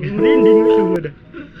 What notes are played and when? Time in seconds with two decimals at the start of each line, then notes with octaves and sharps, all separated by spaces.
0.18 E4 A4
0.40 A4
0.63 A4